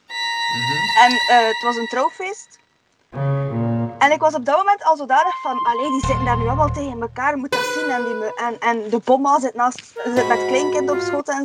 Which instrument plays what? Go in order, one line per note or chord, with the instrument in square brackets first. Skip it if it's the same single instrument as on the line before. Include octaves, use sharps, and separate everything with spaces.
[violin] A#5 B6
[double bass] C#3
A#2
[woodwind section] C6
[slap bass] D#1
[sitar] B4
[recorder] A#4
[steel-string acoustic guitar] G#2 F#4 [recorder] B5
[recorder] F4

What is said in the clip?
Mhm. En eh, het was een trouwfeest. En ik was op dat moment al zodanig van, allee, die zitten daar nu allemaal tegen elkaar, moet dat zien. En, die me, en, en de bomma zit, naast, zit met kleinkind op schoot en